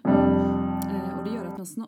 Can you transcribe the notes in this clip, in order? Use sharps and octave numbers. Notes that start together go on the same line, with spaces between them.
F2 C3 G3 D4